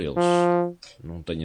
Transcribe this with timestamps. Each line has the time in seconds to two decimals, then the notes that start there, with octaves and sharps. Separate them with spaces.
0.16 F3